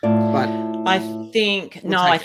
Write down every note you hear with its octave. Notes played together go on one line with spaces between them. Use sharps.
A2 F4 D5